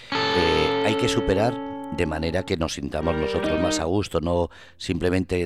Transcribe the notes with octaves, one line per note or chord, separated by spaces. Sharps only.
C#4 A4
G3 A#4
D#4